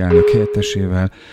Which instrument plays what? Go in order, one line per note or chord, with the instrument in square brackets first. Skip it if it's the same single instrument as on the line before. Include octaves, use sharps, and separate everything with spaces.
[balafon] G#4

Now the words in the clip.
elnök helyettesével,